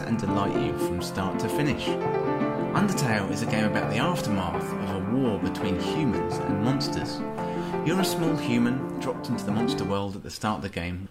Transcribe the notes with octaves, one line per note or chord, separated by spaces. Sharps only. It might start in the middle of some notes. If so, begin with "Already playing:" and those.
Already playing: D2 F3
C3
A3 D4
F3
F4
D2
F3
F1
F2
A3
F3
F1
F3 G4
D2 A4
G4
C3 D4
A3 D4
F3
D2
A3
D2
D3
D2 C4
A3
D4
D2
G3 C4
A1
D4
G2
A1 G4
G3
A1
G3
F2
D3
F2 A4
G3
G4
F2
F3 A4
D2
A4
D3
A3 A4
F3
D2
A3
F2
F3
F2 G4
A3
F4
F2
D3 D4
G1
F2
F3
D3
G1
G3
D2
G4
D3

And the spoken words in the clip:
and delight you from start to finish. Undertale is a game about the aftermath of a war between humans and monsters. You're a small human dropped into the monster world at the start of the game